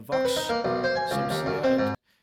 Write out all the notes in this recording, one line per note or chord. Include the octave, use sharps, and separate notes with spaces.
C4
B4
D#4
A#3
B1
C5
G#5
C#2
D#2
F#2
C4
G#2